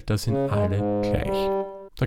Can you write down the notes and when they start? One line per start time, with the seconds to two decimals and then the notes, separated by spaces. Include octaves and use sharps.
0.24 C#3
0.49 G#3
0.67 G#2
1.21 G3